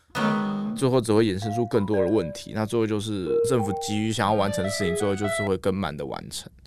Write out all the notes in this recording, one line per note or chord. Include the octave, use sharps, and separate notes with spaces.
D#3 F#3 B3
F5
B5
D5
A#4
G5
F3
D5
E5
G#4
F#5
E5